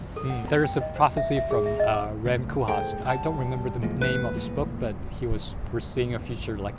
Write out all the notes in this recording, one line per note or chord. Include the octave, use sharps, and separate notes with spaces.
A4
F#5
A#5
G5
D#5
C5
E5
E5
G#4
E5
D#5
D6
C#3 A3
A2 G#4 A4 C5 G5
G3 F#5 A5
A2 E3 F3 G#3 A#3
B4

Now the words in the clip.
Mm. There's a prophecy from uh, Rem Koolhaas. I don't remember the name of his book, but he was foreseeing a future like